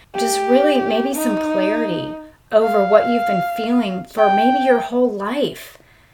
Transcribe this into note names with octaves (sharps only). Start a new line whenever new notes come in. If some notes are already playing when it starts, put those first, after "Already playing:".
G4
D#4
F5
G5